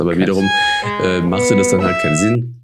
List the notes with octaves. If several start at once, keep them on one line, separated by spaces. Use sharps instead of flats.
G#5
G#3
B3
E5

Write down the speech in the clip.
Aber wiederum äh, machte das dann halt keinen Sinn.